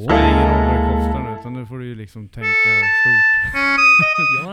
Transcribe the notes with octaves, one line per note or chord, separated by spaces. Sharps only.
D2 G#3 A#3 E4 A4 F5
A4
A5
C#4
D#6
D#5
D#6